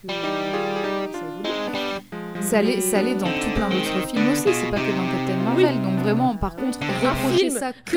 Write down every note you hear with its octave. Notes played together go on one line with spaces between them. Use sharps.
G3
D#4 G4
F4 G#4
G#4
D#4 G4
D4 F4
G#3 C4 D#4
B3 D4
G3
F3 G#3
F3 G#3
F3
G3
B3 D4
D3 C4 D#4
G#3 C4
D#3
C4 D#4
D3 B3 D4
B2 F4 G#4
C3 D#4 G4
D#4 G4
D#4
F4
D#4 G4
B3 D4
B3 D4
D3 D4
C3 G#3 C4
G#3 C4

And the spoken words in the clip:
que euh, ça évolue. Ça Mais- dans tout plein d'autres films aussi, c'est pas que dans Captain Marvel. Donc vraiment, Bah par oui. contre, Un reprocher film ça que...